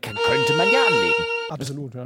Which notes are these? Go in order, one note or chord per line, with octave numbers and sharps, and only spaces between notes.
A#4 F6